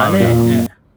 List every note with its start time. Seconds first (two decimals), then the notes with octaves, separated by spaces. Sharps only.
0.20 A#2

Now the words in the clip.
ငါ င်း လ လို့ ည်း ရတယ် အဲ